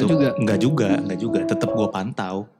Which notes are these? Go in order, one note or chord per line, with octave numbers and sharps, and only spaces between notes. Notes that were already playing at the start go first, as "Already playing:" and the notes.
Already playing: C#4
C#5
E3
C#4
E4
C#5